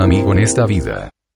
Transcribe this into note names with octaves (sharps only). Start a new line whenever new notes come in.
F2 C3 E3 A#3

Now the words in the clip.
amigo en esta vida.